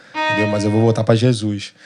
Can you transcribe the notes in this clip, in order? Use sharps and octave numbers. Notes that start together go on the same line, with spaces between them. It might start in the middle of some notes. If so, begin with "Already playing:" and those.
D#4